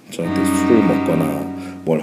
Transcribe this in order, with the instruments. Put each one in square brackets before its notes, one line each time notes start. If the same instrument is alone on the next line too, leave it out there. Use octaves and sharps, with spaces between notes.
[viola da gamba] F#2 G3 D#4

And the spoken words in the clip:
저녁 때 술을 먹거나 뭘